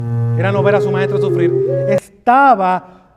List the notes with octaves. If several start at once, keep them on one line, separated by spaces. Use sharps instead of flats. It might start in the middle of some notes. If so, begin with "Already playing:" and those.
Already playing: A#2
C3 G#4
G#4
F4
G4
C3 C#5